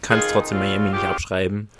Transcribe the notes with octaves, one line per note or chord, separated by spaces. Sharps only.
F2 D#3 G#3 D#4 F4 G#4
C#3 G3 C4 F4
A#2 G#3 C#4 F4 G4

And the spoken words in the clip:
kannst trotzdem Miami nicht abschreiben.